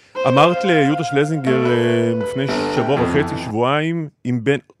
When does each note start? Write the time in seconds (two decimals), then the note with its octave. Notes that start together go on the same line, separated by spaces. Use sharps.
0.15 C5
0.52 F5
1.47 A3
1.65 B4
2.21 B4
2.48 G1
2.77 G5
2.97 F2
3.14 E3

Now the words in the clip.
אמרת ליהודה שלזינגר אה, לפני שבוע וחצי, שבועיים, עם בנ...